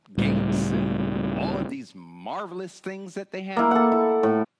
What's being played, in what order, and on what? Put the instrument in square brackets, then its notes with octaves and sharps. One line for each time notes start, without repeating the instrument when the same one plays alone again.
[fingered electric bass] C#2 A2 G3
[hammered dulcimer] A#3 E4
A4 F#5
E4
A2